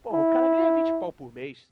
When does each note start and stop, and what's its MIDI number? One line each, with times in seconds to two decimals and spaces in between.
0.13 1.03 64